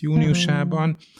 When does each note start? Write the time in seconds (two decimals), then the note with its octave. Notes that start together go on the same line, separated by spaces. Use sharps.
0.16 A#3
0.23 E3
0.31 F3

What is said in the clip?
júniusában,